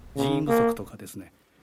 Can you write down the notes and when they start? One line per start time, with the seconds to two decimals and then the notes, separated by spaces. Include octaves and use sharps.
0.16 C#3
0.48 A#3